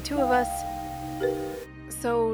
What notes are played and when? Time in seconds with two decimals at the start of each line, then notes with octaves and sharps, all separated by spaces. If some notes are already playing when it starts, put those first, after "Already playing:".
0.16 D#4 F5 G5
1.21 G4 A#4 B4